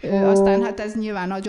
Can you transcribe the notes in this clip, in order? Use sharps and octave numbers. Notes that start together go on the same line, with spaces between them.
G3